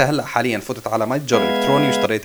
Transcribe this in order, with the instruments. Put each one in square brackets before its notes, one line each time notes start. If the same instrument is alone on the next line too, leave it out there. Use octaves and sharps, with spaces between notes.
[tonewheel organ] G#3 B3 B4 E5 F5 G#6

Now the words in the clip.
هلأ حاليا فتت على متجر إلكتروني واشتريت